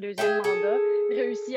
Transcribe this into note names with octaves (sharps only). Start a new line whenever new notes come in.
G#4 B4 E5 G5
G#4 A4